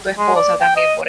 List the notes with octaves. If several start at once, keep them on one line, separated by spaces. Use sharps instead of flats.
G#3
D5
G5
D#5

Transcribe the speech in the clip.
tu esposa también por